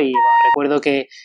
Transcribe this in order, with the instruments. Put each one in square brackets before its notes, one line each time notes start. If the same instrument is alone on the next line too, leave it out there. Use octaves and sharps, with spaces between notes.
[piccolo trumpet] A#5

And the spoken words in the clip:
y recuerdo que,